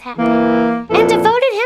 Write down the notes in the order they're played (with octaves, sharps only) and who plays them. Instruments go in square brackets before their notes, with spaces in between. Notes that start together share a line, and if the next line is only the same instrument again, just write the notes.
[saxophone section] E3 A#3
F2 A#2 E3 A4